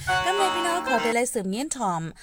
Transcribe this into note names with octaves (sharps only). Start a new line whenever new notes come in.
F#3 F#5
D#2 D#5
D#2 C#5
C5
D#3